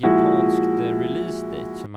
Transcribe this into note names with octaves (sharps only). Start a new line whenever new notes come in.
A#2 F3 G#3 E4 F#4